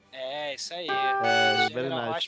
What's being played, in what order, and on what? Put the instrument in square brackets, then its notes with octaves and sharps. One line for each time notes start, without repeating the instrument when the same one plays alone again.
[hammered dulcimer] G4
[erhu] F#5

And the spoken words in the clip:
É, isso aí. É, very General nice.